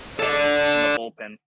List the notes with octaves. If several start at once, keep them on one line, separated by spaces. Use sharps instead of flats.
A4 D5